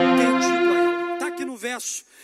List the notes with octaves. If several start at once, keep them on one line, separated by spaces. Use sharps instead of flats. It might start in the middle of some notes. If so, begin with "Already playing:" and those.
Already playing: F3 C4 F4